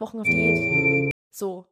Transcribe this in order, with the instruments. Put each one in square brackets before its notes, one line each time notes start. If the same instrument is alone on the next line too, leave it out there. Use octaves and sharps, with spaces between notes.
[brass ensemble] E2 A2 [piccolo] D7
[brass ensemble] C#3 F3 A4